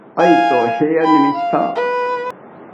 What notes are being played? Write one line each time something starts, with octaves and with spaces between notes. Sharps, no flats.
F5 G#5
G5 B5
F5
B4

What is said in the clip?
愛と平安に満ちた